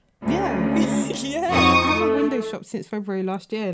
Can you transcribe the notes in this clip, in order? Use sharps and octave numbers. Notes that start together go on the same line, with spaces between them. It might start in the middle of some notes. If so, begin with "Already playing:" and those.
D2 C#3
F2 C4 D#4 C#6 D#6
A3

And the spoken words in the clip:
Yeah, yeah. I haven't window shopped since February last year.